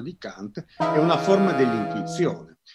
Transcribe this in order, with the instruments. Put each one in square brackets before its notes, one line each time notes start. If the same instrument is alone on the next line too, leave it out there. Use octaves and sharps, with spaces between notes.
[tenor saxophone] C#3 [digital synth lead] E3 [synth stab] D#4 E4 [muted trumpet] F5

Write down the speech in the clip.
di Kant, è una forma dell'intuizione.